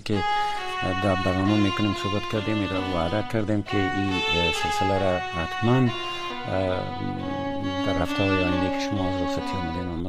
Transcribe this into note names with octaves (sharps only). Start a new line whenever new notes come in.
G#4
F#4
F4
F4
D4
B3
F#4
A4
G#4
F#4
F4
B3
C#4
C#4
D4
C#4
C#4
B3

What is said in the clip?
که در برنامه می‌کنیم صحبت کردیم و وعده کردیم که این سلسله را حتما در هفته های آینده که شما از رخصتی آمدین و ما